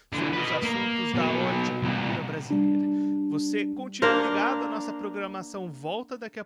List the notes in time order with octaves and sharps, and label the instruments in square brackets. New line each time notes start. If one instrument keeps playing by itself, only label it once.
[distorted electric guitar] D3 E3
B4 D#5
A#3
B2 F#3
C2 A#2
[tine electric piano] G3 D4
[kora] A#3 D4 A#4 C5